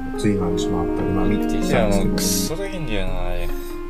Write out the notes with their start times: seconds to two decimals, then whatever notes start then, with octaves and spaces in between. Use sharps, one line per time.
0.14 G#4
0.41 D#4
0.51 F#4
0.88 D#4
1.25 A#3
1.62 F#3
1.87 G#3
2.13 C#4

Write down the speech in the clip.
随岩寺もあったり、まあ、見てきいや、たんですもうくっそ高いんだよな、あれ。